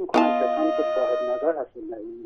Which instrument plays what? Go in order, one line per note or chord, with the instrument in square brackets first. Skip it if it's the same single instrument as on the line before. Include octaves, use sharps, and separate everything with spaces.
[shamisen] B3 G5 A5 [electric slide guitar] F4 [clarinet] D#5